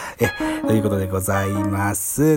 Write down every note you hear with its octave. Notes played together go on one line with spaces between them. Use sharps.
G#5
D#4
C#4
D5
D#4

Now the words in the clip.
え、ということでございます。